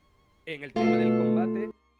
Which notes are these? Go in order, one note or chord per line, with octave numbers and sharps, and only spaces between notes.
B2 A3 F4 A4